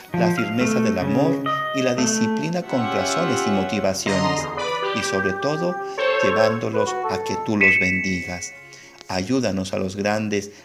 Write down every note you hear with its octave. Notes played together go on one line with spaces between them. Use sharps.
F3
F5
A3
C#3
D#5
A3
C#4 F4 G4 E5 F#5
D3 D#5 A#5 C6
E2
B4 D5 B5
G4
A4 C5 C#5
B4
F#4
A4
B6 C#7 D#7 E7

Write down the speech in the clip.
la firmeza del amor y la disciplina con razones y motivaciones, y sobre todo llevándolos a que tú los bendigas. Ayúdanos a los grandes